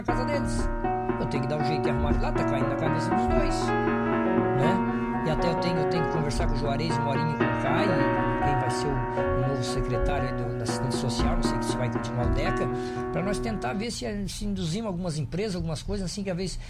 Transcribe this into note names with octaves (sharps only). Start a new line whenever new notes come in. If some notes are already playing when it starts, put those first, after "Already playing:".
A#2 D#4
A#2
A#2
A#2 F#4
A#2
A#2
A#2 F#4
A#2
A#2
A#2 E4
A#2 C#4
A#2 D#4
A#2 F#4
E4
A#2
F#4
A#2
G#4
A#2 G#4
E4
A#2
F#3
A#2
F#3
B2 A#3
B2
B2
B2 F#3
C#4
B2
F#4
B2
G#4
A#2
A#2
A#2
A#2 A#3
A#2 A#3
A#2 D#4
B2 E4
D#4
B2 C#4
D#4
B2
B2 F#4
B2
B2
B2 C#4
B2
B2
B2 C#4
B2
B2
A#2 B3
A#2
A#2
A#2 D#4
A#2
A#2
B2 E4
B2
B2
B2
B2
B2